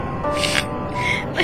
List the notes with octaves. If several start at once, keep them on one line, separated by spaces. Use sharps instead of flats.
D4
B5